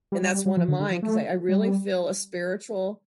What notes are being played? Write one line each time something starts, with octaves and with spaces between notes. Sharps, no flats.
G3
G3
G3
G3
F3
D3
D3
F3
A3
G3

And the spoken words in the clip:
And that's one of mine because I, I really feel a spiritual